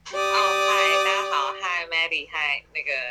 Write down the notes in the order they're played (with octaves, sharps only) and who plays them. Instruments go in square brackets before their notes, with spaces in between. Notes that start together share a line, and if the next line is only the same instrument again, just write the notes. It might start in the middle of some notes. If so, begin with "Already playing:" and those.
[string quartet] G4 D5 D#6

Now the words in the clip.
哦，嗨，大家好，Hi Maddie，Hi 那个